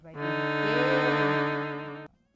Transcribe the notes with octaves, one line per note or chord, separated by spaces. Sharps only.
D3 D#4